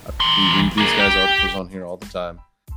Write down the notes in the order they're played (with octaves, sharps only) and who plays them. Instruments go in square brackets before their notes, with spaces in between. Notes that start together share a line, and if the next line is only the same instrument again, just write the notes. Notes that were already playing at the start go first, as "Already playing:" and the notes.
[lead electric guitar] E3 C6
A#3 G#4
G4